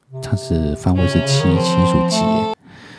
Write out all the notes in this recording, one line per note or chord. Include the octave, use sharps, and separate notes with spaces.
C3
A#2 C#4
C#3
C3
C#3
D#3
F3 C4
A3 A4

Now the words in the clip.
它是方位是七，七属劫。